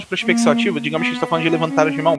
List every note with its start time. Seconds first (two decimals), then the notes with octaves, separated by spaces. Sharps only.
0.21 A#3
0.95 B3
1.33 B3
1.70 C#4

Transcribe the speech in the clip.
de prospecção ativa, digamos que a gente está falando de levantar de mão,